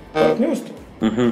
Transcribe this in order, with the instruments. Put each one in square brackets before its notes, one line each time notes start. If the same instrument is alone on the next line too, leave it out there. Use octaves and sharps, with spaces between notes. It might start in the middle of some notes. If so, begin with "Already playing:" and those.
[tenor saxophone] D#3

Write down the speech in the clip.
партнерства, угу.